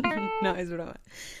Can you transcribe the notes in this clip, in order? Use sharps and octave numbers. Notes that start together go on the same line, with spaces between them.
F4
D#4
A4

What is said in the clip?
no, es broma.